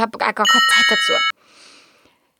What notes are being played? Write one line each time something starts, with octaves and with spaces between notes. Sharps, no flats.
E6 A#6 F#7
G#6 A#6 C#7 F#7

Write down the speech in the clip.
habe gar, gar keine Zeit dazu.